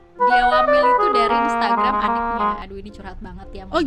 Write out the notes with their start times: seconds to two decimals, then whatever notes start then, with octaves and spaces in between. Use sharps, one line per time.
0.20 B4
0.31 F#5
0.41 F#5
0.52 D#5
0.67 D5
0.83 B4
0.99 G#4
1.13 G#4
1.29 A#3
1.69 A#3
1.77 G#3
1.92 G#3
2.02 G#3
2.07 A#3
2.39 G#3